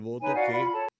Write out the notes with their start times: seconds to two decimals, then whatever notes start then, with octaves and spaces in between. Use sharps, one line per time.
0.21 D#4 B4 C#5 G#5
0.34 F#4 D5 F5 F#5
0.52 F4 B5
0.72 A4 C#5 A5